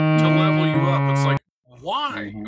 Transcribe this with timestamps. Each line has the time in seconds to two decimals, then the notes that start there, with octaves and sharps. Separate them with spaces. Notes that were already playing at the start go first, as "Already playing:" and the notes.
Already playing: D#3
0.74 C#3